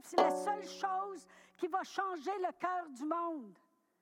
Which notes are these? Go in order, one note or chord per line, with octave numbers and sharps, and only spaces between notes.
F#3 D4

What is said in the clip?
C'est la seule chose qui va changer le cœur du monde.